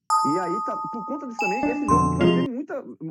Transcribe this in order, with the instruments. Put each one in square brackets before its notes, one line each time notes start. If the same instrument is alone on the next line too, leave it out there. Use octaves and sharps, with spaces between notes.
[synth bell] A5 D#6
G#5 E7
[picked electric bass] D4
[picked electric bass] F2 B2 D3 [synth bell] C6
[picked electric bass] C3 F3 G#3 [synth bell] F4